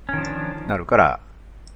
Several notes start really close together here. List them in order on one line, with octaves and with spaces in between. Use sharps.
C#4 D#3 F3 D4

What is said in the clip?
なるから、